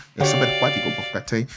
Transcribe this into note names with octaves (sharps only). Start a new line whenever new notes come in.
D3 F#4 G4 C#5 D5 F5